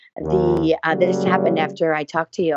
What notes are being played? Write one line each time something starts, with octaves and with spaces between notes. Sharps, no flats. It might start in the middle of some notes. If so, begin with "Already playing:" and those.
D#2
C#3 F#3 G3 A#3